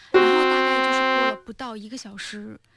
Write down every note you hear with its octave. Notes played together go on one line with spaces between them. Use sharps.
C4 F#4